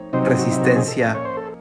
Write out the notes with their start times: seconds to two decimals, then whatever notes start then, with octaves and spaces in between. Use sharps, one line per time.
0.13 C3 F#3 C4 D#4 C5
0.26 G#4
0.38 F#4
0.51 E4
0.64 F#4
0.76 G#4
0.88 A4
1.01 A4
1.14 C#5
1.25 C5
1.37 A4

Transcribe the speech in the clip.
resistencia